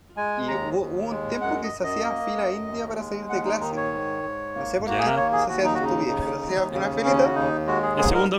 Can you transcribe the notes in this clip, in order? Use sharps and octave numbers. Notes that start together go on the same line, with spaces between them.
G#3 G#5
D#2 A#5
D#2
G#3
F#2 F#5
D#5
F#2
D#5
A#3
F#2
D#2
G#3
D#2 F#5
D#4
D#3 D#4
C#5
G#2
G#2
A#3
A#3 F#4
G#4
A#4
D#2 C#5
G#4
D#2 F#4
D#4
F#4
C#3 D#4
D#2
D#2
C#3
D#2 C#4
F#4
D#2 D#4
G#3 F#4
G#4
G#2 G#4
A#4